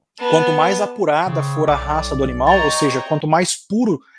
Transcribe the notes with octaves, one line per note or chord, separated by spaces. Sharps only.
B3 A5
C#3 C4 C#5
B1 D5 D6
C5 C#5 D#5 G5 A#5 C#6 A6 F7